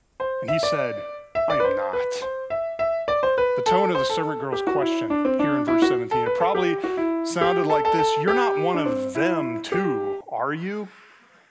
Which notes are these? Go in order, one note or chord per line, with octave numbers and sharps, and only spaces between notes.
C5
E5
D5
E5
D5
B4
C5
B4
C5
E5
E5
D5
C5
B4
A4
C5
A4
G4
F#4
E4
D4
C4
D4
E4
F#4
A4
B4
A4
G4
F#4
E4
G4
A4
A4
A4
G4
D4
C4
E4
G4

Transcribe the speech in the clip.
And he said, I am not. The tone of the servant girl's question here in verse 17, it probably sounded like this You're not one of them, too, are you?